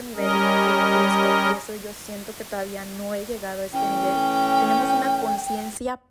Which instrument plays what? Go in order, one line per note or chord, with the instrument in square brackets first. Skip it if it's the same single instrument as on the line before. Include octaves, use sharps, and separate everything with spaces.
[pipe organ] G3 C#4 A#4 D#5
[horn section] E3 A3 C#4 [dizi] G5